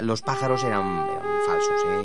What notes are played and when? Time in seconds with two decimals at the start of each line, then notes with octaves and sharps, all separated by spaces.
0.26 G4
1.22 G#4